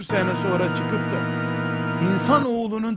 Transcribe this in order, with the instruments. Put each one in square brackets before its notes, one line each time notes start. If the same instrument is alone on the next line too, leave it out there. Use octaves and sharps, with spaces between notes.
[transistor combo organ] A#2 E3 B3 D#4 A#4 F6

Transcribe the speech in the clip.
sene sonra çıkıp da insan oğlunun